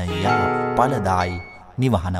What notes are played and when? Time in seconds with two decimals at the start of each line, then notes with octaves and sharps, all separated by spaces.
0.08 D#3 G#4
0.25 B2 A4 F#5 G#5 F6 C#7
1.21 C#7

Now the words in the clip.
යහ පලදායි නිවහන